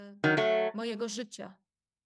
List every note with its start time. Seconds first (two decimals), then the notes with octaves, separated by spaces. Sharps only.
0.24 D#3 F#3
0.37 F#3 A3